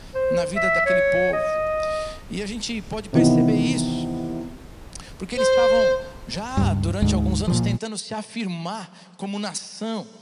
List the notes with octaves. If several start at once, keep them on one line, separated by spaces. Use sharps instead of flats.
C5
E5
C#5
D#5
C3 D#3 E3 B3 E4
C5
C#2 G2
D2 G#2
A#2 F3